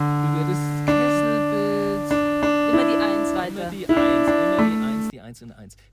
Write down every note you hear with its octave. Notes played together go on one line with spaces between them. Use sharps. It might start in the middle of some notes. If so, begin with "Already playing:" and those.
Already playing: D3
D4
D4
D4
E4
E4
D4
D4
A3